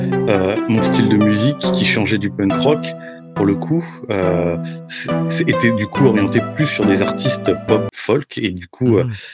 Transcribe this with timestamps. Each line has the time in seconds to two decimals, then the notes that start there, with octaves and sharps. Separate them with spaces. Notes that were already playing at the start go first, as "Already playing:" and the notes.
Already playing: C3 F#3 C4
0.12 G4
0.35 F#4
0.56 E4
0.77 C3 F#3 C4 A4
0.86 G4
0.94 A4
1.21 D5
1.63 C3 F#3 C4
2.50 E3 B3 E5
3.36 E3 B3
4.22 E3 B3 E5
5.08 E3 B3 D5
5.53 C5
5.95 A2 G3 B3 B4
6.17 D5
6.38 E5
6.60 D5
6.82 A2 G3 B3 E5
7.03 E5
7.25 D5
7.46 E5
7.68 A2 G3 B3 D5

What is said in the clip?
euh, mon style de musique qui changeait du punk rock, pour le coup, euh, était du coup orienté plus sur des artistes pop folk et du coup, euh, Mhm.